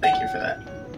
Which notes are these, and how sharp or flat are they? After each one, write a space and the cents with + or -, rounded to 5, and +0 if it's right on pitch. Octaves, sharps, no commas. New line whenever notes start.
F#5 +35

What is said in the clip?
Thank you for that